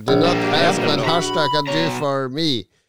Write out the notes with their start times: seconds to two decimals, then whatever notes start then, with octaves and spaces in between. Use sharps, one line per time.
0.08 A#1 C#5
0.25 G3 A#3
0.43 G4
0.76 B2
1.05 F#4 A#5 B5
1.67 B2 C#5 A#5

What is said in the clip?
Do not ask what. Harstad can do for me.